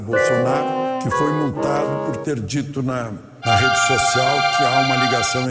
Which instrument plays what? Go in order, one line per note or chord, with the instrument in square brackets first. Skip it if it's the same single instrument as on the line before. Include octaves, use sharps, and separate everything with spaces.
[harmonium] D#3 E3 F#4 [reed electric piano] C5 [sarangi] D5 [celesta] F#6 B6
[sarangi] C4 [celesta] D5
[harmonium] F#4 G#4 [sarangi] B4 [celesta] C#6 G#6
[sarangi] G#3 [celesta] E4 [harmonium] A#4 C#5
[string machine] F5 G5 D6 F6